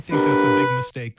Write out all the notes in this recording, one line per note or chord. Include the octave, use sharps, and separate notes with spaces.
D4 G4 A#4 B4